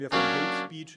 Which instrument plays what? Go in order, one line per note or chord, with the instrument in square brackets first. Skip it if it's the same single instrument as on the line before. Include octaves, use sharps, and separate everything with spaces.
[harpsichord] F#3 A#3 C#4 [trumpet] D4